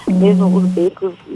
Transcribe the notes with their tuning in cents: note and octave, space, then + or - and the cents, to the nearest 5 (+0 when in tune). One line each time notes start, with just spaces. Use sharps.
F#3 -25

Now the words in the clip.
mesmo os becos,